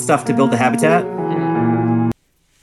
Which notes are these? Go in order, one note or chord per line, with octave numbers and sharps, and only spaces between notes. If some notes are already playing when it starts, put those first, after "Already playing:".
Already playing: B2
A#3
A#3
G#3
F#3
E3
E3
A#2
A#2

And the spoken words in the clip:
stuff to build the habitat. Hmm.